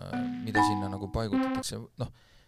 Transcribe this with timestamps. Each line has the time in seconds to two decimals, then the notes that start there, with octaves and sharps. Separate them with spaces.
0.13 B3
0.55 D#4 F#5 G#5 B5
1.33 C4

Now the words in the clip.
mida sinna nagu paigutatakse, noh,